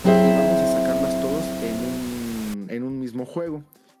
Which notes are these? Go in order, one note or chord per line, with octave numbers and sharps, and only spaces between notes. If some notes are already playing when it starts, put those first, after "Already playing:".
F#3 C4 E4 G#4 C5 E5